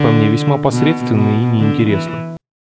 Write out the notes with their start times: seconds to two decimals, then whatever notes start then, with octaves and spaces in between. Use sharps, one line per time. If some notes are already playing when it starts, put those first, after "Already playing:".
Already playing: D3
0.71 B2
1.15 B2
1.59 D3
1.89 E3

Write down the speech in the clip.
по мне, весьма посредственный и неинтересный.